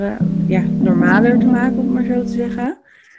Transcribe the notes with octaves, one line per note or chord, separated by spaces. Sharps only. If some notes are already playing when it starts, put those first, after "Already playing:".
E3 G3
G3 A#3
A3 C4
A#3 D4
A3
G3 A#3